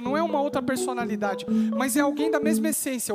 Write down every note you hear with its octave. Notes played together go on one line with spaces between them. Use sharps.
G#3
B4
B3
F#4
G#3
B4
A3
C#5
D4
A4
A3